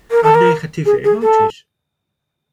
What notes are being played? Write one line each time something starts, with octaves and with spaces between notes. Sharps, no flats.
A#4
A4
A#4
G#4
G#4
A4